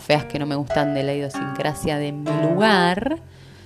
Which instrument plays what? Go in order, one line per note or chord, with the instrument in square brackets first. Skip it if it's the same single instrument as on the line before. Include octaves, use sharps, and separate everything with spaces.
[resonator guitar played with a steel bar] A#3
G#4 E5 F#5
G3 C#4
[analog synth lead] D3 [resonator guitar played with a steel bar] G#3 A3 E4
[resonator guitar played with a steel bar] F3 A3 [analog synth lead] G4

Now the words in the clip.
feas que no me gustan de la idiosincrasia de mi lugar.